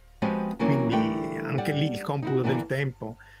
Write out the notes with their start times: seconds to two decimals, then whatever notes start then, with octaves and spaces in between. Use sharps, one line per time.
0.22 F3 G#3 B3 C4 F#4 G4
0.59 C3 E3 F#3 A#3 C#4
0.91 D3 E3 G3 A3 A#4 G5
1.58 G3 D5 F#5
2.22 D#4 E4 F#4
2.43 D3 E3 A#3 B3 D4